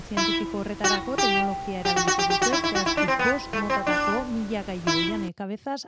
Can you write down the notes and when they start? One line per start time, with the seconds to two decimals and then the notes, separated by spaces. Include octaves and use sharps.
0.17 E4
0.84 F#4
1.18 G4
1.85 G4
1.96 F#4
2.07 F#4
2.19 G4
2.30 G4
2.42 F#4
2.53 E4
2.64 E4
2.75 F#4
2.86 E4
2.97 D4
3.08 C4
3.19 B3
3.53 A3
3.70 C4
3.87 D4
4.87 E4